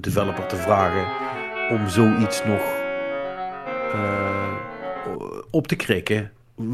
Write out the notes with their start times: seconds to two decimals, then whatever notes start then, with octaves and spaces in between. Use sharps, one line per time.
0.19 C3 D#4
0.34 F#3 C#4
0.48 A3
0.58 C3 E4
0.77 C3 G#4
0.91 C3
1.06 C3
1.20 C3
1.35 A3 F#4
1.49 A3 F#4
1.64 G#2
1.73 D#4
1.78 F#3
1.92 F#3 D#4
2.07 D#3
2.21 G#2 C#4
2.36 F#3
2.50 E2
2.64 E2
2.79 F#3
2.93 E2
3.07 C#3
3.22 F#3
3.36 F#3
3.51 C#3
3.65 D#2 C4
3.80 D#2
3.94 D#2
4.09 D#3
4.22 D#2
4.37 D#2
4.51 D#2
4.66 A3
4.80 F#3 C#4
4.94 C#3 C4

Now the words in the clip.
developer te vragen om zoiets nog uh, op te krikken